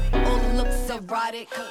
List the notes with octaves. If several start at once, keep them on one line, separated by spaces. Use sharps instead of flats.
B3 C#4 D#4 F#4 G4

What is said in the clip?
All the looks is erotic.